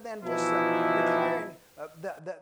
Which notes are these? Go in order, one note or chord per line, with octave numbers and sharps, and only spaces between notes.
B2 E3 F3 D#4 E4